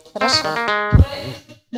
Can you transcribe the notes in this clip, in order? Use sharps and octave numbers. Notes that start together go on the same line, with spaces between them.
C4
D#4
D#3
A#3
G#3